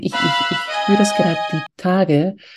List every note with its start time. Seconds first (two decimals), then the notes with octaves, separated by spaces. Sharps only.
0.12 F5 B5 E6 F#6
0.67 D#5 G#5